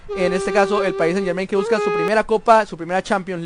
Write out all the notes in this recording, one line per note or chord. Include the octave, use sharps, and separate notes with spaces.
G#4
G4
G#4
A#4
G#4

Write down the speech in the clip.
En este caso, el país Saint Germain que busca su primera copa, su primera Champions